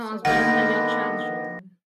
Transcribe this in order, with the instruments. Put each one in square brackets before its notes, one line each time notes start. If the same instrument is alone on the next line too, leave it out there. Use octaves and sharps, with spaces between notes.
[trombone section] D3 B3 [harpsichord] D#3 A#3 G4 [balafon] F#5 [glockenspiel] A#6